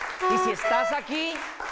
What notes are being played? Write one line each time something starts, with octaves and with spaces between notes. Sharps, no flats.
F#4
E5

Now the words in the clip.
Y si estás aquí,